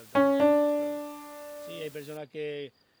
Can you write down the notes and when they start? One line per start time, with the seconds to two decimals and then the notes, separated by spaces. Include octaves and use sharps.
0.15 C#4
0.40 D4